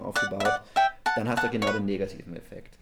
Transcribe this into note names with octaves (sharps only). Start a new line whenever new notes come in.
D5 F#5
E5
D5 F#5
E5 G5
F#5 A5
F#5 A5
C#5
B4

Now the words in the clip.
aufgebaut. Dann hast du genau den negativen Effekt.